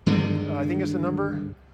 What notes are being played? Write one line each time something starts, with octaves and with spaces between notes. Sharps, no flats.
G2 D3 D#3 G#3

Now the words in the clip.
uh, I think it's the number,